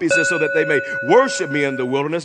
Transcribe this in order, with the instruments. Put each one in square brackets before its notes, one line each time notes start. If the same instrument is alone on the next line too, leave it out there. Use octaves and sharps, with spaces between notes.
[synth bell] C#5 F#6